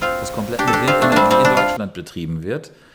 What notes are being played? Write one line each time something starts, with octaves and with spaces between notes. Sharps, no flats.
C4 F4
D4 G4
A4
D4 G4
C4 F4
A3 D4
G3 C4 D4
G3 C4
D4
F4